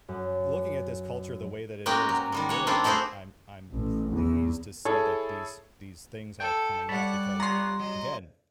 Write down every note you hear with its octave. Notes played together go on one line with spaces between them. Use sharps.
F#2
G#3 A#3 C#4 F#4 A#4 G5
F#3
D#3 G3 G#3
A#3 C#5 F#5
A#3 C4 D4 E4 F4
A3 E4 F#4 G#4 C5
A1
E2
E4 G#4 A4 C#5
A4 G5
G3 C#5 D5 F#5 A5 B5
B3 F4 C#5 A#5 C6
F#3 D#5